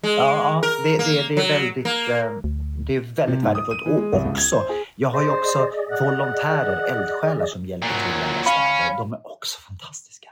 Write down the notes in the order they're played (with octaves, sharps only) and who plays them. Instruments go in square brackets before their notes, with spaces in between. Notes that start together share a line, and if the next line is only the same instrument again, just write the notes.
[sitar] G#3
A#4
A#3
F#3
A#3
[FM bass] D2
[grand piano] C3
G#2
D#6
D#7
E3
G#3
C2
C#2
G#6
C5
G#4
[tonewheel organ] G#4 D5 D#5 [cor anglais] C5
[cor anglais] F#5
[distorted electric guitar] A#2 F#3
[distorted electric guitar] C#4 [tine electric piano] F5 B5